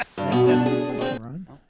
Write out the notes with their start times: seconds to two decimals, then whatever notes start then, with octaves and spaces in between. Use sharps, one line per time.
0.18 G2
0.32 B2
0.48 D4
0.66 G#4
1.01 C4